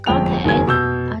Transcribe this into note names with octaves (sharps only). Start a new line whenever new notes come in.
G1 F2 G#3 G5 F7
F#1 D#3 F#3 G#5 G#6
B2 E6 G6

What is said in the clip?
có thể à,